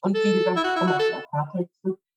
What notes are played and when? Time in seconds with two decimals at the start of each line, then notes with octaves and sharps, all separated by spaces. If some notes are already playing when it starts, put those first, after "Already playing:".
0.14 A4
0.56 E4
0.64 F#4
0.76 E4
0.87 F#4
0.99 A4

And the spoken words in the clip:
Und wie gesagt, ich komme auf die Apartheid zurück.